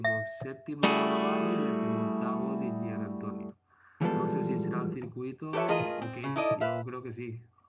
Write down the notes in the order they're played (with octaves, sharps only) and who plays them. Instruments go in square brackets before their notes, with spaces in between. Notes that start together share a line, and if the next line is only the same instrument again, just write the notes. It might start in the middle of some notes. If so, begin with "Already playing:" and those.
[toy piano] E5
[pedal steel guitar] G3 A3 E4 F#4 G#4
[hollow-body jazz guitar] E3 F3 G3 G#3 B3 A4
[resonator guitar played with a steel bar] G4 A4 B4 C#5 E5
A3 F4 G#4 A#4 D#5
C4
C#3
D#4 E4 A4 D5 D#5
B4 E5 F5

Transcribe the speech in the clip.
séptimo Navarro y octavo Dijan Antonio. No sé si será el circuito o qué, yo creo que sí,